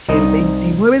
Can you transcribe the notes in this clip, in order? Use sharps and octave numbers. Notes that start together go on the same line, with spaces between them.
C2 D#4 D#5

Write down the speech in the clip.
que el 29